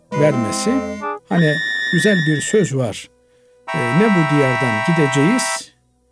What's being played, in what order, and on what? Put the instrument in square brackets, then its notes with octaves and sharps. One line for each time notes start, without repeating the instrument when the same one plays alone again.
[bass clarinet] B2 [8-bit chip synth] G#3 C7 [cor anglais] B4
[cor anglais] C4 [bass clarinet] E4
[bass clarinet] F2
[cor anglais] D4 [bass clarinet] G#4
[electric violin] A6 A#6
[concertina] E5 G5 A#5 B5 C#6 E6